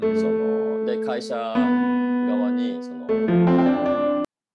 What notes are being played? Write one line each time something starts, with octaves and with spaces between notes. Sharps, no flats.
A3
B3
A3
F3
C4
C4
D4
D4